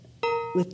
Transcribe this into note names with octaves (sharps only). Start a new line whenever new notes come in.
A#4 A#5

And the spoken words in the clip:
with